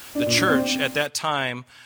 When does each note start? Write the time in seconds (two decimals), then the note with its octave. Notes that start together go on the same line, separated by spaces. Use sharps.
0.15 D4
0.26 A#2
0.38 D4
0.49 C4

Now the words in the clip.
The church at that time,